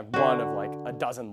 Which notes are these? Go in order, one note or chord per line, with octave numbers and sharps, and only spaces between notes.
D3 F#4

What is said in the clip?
of one of like a dozen